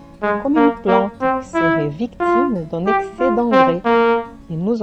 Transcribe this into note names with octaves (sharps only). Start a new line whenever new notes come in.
G#3
A#3
A#3
C4
E4
F4
G4
F4
C4
A#3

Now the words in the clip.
comme une plante qui serait victime d'un excès d'engrais, et nous